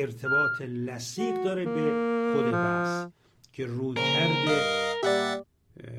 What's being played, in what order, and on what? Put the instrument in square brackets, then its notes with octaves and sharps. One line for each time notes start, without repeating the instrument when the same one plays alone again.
[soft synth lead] F6
[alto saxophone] F#4
A#3
F3
[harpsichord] A#2 C#3 F3 [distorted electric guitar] A#4
[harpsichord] G2 [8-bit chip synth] D#5 F5
[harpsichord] A#2 G3 [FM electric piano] G4 D5 [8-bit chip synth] E5 F#5 A6